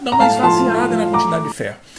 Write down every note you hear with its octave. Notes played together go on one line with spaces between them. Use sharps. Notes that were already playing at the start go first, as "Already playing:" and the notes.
A#5
A2 F5 A5
F3 A5 C6
A2
F3
A2 A#5 D6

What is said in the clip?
Dá uma esvaziada na quantidade de ferro.